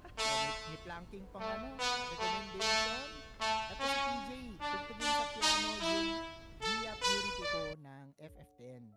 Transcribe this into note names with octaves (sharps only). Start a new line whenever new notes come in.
A3
A3
B3
A3
A3
A3
C#4
D4
D4
D#4
E4
A4
B4
D5